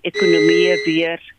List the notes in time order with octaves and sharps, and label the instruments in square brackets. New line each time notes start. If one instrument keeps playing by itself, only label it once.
[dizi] G#4 [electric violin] B6 C7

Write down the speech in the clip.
ekonomieë weer